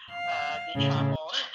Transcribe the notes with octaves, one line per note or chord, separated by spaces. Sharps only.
F5
A2 C#3